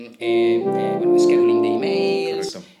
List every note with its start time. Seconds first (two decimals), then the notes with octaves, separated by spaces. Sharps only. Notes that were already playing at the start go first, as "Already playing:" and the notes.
0.22 A#2 F3 A#3 F4
0.61 C3 E3 G3 A3 C4 G4
1.00 D3 F3 A3 D4 F4
1.40 A#2 A3 D4
1.79 D3 F3 G3 A3 C4 G4
2.18 E3